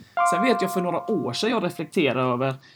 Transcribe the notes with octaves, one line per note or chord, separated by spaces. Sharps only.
F5 C6 D6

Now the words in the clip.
Sen vet jag för några år sedan jag reflekterade över,